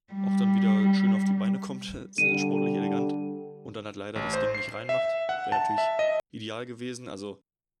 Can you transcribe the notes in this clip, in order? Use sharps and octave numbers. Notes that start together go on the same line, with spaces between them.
G3
D3 G3 D#7
A1
C5
C7
E5
F#5
A5
E5
D#5